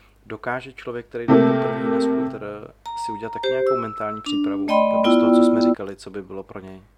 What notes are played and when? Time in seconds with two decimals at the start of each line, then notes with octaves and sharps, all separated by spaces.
1.28 C3 A3 A#3
2.86 A#5
3.43 G4 C5
3.67 E6
4.26 D4
4.68 A3 D5 D#5 G5 B5 C6
5.04 B3 E4 F4 D5 G5 E6